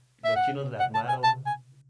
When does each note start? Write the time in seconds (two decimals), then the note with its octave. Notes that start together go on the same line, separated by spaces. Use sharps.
0.25 E5
0.36 F#5
0.80 F#5
0.95 A5
1.09 G#5
1.24 A5
1.46 G#5